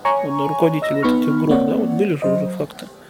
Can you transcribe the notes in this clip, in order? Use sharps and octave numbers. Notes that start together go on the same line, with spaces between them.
C#5 G#5 A#5 C#6
D#5 E6 A#6
B3 D#4 B5 C#6 F6
A#3 C4 C#5 D5 F#5
F#3 C5 D#5